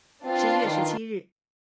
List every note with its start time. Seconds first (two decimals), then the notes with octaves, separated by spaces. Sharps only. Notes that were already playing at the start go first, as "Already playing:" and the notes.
0.24 C4 D4 F4 B4
0.64 D#3